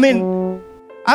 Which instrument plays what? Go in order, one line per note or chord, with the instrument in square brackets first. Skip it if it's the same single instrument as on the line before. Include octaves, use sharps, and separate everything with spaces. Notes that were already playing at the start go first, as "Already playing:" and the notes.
[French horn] F#3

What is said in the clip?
mean, I